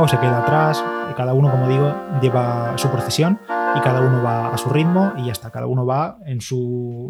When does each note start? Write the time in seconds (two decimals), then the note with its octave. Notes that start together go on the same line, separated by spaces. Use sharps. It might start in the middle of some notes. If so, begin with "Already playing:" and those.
Already playing: A#3 D4 F4
0.08 G#5
0.26 G5
0.43 F5
0.59 D#5
0.76 D5
1.45 G3 C4 F4
1.95 G4
2.13 G4
2.30 G#4
2.46 G#4
2.64 C5
2.81 G#4
2.98 G#4
3.23 A#4
3.48 A#3 D4 F4 A#4
3.67 C5
3.83 G#4
4.00 A#4
4.26 G4
4.51 G#4
4.77 A#4
4.85 G#4
4.93 A#4
5.02 C5
5.28 D5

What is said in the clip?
o se queda atrás. Cada uno, como digo, lleva su procesión y cada uno va a su ritmo y ya está, cada uno va en su,